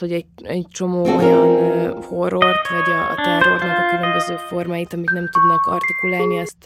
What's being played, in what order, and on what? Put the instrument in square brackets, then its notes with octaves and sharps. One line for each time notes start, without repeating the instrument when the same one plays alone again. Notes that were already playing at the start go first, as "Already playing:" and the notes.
[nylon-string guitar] C4 F4 F#4 A4
F3 C4 C#4 D#4 G4 A#4
[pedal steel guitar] D#5
C#5
D4
C5
F4
D#5
[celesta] G6
C#6
C7
G#4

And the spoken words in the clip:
hogy egy, egy csomó olyan horrort, vagy a, a terrornak a különböző formáit, amit nem tudnak artikulálni, azt